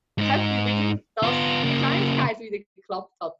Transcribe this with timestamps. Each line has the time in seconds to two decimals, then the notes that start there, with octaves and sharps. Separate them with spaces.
0.18 G#2 D#4
1.23 B3 F4
1.63 C#3 A#3